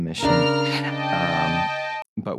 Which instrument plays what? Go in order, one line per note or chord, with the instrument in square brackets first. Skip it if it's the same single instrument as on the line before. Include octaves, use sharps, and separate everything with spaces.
[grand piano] C#3 D4 [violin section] A#4 A#5 F6
[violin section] D#5 G5 A5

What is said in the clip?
mission. Um, but